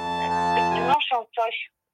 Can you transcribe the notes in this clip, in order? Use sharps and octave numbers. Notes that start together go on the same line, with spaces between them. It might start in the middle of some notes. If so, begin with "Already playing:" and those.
Already playing: F2 A5
F3 A5
C3 G#5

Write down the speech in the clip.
wnoszą coś